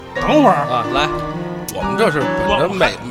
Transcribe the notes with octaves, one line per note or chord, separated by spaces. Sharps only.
D#3 B3 C#5 D5 D6 A#6
D4 F4
F3
G3 G#5 A#5 D6 F#6
E3 F#3 D4 C#5 A#5